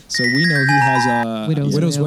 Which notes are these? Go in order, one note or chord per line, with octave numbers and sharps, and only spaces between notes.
A#6
B6
A#6
G#6
G6
G#5
A#5
B5